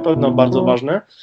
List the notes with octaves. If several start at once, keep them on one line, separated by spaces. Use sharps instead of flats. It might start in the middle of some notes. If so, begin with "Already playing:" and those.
Already playing: E4
B2
F#3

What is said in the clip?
pewno bardzo ważny,